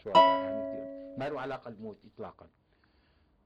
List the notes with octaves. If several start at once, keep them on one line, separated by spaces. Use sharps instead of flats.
C#4 E5 B5